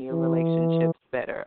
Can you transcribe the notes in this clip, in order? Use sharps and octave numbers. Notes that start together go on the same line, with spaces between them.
E3